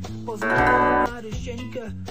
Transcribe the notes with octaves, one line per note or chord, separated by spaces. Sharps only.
A2
B2
D3
B3